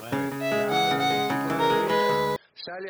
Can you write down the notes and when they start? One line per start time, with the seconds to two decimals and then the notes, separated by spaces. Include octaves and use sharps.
0.12 C#3
0.31 C#3
0.41 E5
0.52 G#3
0.71 E3 F#5
0.91 C#3
1.00 F#5
1.10 G#3
1.30 C#3
1.50 E3
1.60 A#4
1.70 G#3
1.89 G#3 B4
2.09 D2